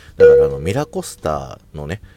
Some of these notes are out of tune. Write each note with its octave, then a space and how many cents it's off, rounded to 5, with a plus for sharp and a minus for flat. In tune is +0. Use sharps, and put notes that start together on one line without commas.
B4 -40